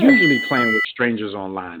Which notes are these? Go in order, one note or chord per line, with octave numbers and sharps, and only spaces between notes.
B6
F#7
E6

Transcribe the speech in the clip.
usually playing with strangers online.